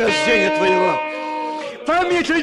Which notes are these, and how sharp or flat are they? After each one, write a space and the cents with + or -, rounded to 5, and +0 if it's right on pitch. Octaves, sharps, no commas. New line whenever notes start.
D#4 -15